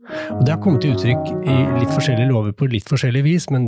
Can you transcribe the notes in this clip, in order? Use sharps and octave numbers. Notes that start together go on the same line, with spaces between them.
D#4
G#2
D#4
F#3
F#2
D#3
F#3
F#2
C#4
D#3
D#3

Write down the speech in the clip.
Og Det har kommet til uttrykk i litt forskjellige lover på litt forskjellig vis, men